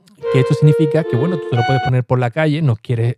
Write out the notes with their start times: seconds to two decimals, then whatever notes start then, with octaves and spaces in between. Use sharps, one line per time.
0.22 A#4 C5
0.60 A#4
1.03 F4 A4
1.53 F#5